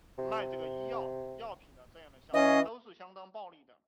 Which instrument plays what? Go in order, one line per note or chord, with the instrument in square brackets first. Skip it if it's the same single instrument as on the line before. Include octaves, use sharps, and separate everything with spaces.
[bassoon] C3
[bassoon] E3 [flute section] C#4 F5 [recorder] D#5